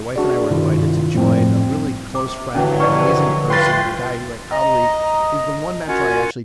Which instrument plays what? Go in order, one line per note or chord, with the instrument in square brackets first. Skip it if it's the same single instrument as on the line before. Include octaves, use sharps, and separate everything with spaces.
[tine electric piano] D4 F#4 G#4 D5
G2 C3 D#3 E4 F4
F2 A2 F3 G3 C4
[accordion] C3 [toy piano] D6
[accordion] G2 E3 F#3 [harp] D3 [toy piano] C#4 D#4 G5
[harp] F3 D4 [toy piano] B4 D5 D#5 [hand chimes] C#6
[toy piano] A#4 C5 A5
[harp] G3 E4 [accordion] F4 B4 C6 [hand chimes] G5 A6
[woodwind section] D#5 A#5
C#4 F4 F#4 A#4 F#5 G#5